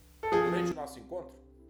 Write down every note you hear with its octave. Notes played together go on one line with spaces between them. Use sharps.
A4
F3 G#4